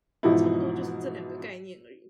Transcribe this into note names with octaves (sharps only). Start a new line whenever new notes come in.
G#2 B2 E3 F3 D#4 E4